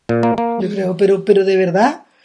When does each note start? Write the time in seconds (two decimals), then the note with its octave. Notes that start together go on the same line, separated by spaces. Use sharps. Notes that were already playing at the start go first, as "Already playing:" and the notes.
0.09 A#2
0.23 A#3
0.38 A#3